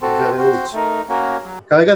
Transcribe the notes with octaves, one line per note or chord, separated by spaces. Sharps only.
C4 F#4 A4
C4 F#4 C5
A3 D#4 A#4
A#3 C#4 F#4 A#4
F#3